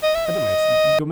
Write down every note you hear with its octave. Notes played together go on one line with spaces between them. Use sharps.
D#5
E5
D#5